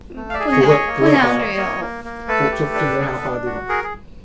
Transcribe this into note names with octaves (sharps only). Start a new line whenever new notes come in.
A3
F5
D5 E5
G#4
C#5 D#5
G#4
C#5 D#5
A#3
A#3
A#3
A#3
A#3
A#3
A3 A4 B4
G4
D4
B3
D4
F#4
G#4 A#4
G#4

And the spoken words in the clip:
不想不想旅游，不就就没啥花的地方。